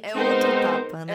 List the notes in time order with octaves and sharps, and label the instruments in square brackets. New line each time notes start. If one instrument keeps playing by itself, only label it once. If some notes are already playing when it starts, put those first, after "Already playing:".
[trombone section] G#3 B3 C4 [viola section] D#4 A#4 C5